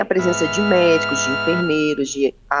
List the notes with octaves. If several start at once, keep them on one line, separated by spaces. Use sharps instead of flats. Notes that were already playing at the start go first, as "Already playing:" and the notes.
G#2 B3 E5 F6